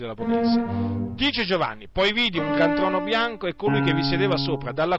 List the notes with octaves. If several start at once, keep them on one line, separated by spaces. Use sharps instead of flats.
A#3
G2
D4
C#3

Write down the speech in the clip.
dell'Apocalisse. Dice Giovanni, poi vidi un gran trono bianco e colui che vi sedeva sopra, dalla